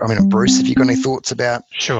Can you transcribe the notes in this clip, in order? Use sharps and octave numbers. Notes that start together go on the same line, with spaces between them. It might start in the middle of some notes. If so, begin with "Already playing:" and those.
G3
C4
C4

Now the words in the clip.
I mean, Bruce, have you got any thoughts about sure.